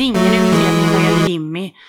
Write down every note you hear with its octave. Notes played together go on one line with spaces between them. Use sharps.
F#3 A3
E3 G#3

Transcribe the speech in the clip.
ingen utredning vad gäller Jimmy